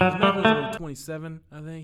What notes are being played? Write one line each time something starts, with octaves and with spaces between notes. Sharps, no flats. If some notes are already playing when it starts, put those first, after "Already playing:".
F#3
G3
A3